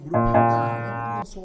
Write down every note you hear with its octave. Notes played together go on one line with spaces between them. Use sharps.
A#2
A#2